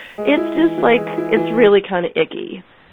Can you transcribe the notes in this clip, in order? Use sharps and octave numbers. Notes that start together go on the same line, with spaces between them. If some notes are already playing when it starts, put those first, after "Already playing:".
G#3
E4
E3
E3
G#3
E4
E3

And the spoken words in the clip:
it's just like it's really kind of icky.